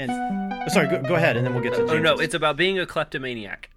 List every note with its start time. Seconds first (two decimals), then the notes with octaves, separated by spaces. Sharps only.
0.08 B3 F#5
0.30 G3
0.51 B3 G5
0.61 F#5
0.72 F#3 F5
0.83 E5
0.94 C3
1.04 D#5
1.14 C3 D5
1.25 C#5
1.35 B2 C5
1.46 B4
1.56 B2 A#4
1.68 B4
1.77 B3 A#4
1.99 B3